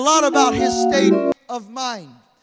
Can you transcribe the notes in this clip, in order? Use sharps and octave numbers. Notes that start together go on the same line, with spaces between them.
E4
C#4 A4 F#5
A#3 F#4 F5 F#5
G3 A3 E4 F#4 G4
C#4 F4 A#4 D5 E5 C6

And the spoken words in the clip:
lot about his state of mind.